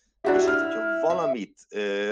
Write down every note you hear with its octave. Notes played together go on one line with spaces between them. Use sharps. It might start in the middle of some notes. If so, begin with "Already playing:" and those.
D4 E4 F#4 G4
F6
E5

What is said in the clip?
és hát hogyha valamit,